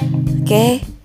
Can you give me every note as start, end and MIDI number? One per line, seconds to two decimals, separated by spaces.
0.01 0.70 48
0.01 0.70 51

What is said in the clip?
Oke,